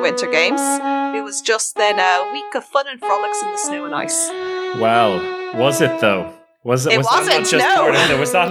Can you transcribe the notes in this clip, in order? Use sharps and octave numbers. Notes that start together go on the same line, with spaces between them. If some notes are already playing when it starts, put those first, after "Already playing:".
Already playing: B3
C#4
C#4
G#4
G#4
D4
E4
F#4
F#4
E4
F#4
E4
B3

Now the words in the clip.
Winter Games. It was just then a week of fun and frolics in the snow and ice. Well, was it though? Was it? Was wasn't, that not just no. part of the, Was that